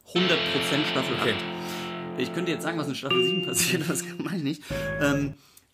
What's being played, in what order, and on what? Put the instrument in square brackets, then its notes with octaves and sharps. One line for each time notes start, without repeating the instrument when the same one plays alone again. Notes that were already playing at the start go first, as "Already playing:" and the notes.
[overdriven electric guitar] F3 A3
[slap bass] F3 [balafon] F#4 [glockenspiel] F7
[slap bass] G#1 G2 A#2 [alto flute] C#5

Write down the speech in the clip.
100% Staffel Okay. 8. Ich könnte jetzt sagen, was in Staffel 7 passiert, das kann ich nicht. Ähm,